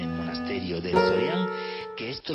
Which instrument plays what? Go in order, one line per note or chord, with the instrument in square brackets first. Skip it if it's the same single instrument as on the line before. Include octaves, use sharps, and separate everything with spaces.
[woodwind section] F2 E3 B3
[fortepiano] F#3 A#4 [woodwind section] A4